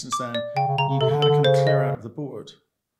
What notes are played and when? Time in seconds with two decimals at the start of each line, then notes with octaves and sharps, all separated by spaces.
0.12 D6
0.35 D5
0.56 C#3 G5
0.68 C#3
0.78 C#3 A#5
0.89 C#3
1.01 C3 A4
1.11 C#3
1.15 D3
1.22 A4
1.29 D3
1.44 C#3 C5
1.67 D#5